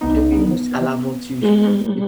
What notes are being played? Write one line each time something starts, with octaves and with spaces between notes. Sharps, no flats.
C2 B3 D#4
B3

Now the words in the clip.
tu es venu c'est à l'aventure. Mhm, Et mhm.